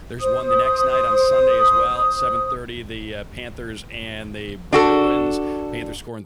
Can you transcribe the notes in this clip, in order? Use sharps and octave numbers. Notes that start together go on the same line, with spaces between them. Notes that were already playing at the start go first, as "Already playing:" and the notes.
C5 D#6
D4 F#4 A4